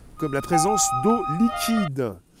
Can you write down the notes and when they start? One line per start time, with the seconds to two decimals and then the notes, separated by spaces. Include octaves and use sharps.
0.18 D#6
0.53 G5
1.48 D#5 F5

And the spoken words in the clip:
comme la présence d'eau liquide.